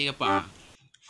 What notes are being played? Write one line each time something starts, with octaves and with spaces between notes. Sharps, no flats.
D4 G4